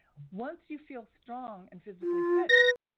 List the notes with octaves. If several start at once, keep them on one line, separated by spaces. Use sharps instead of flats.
F4
B4 A#6